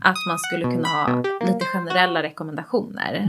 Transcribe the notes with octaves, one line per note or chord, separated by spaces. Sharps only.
D#6
F#5
B2
B5
B2
G4
A#3
C5
F#4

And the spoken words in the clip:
att man skulle kunna ha lite generella rekommendationer.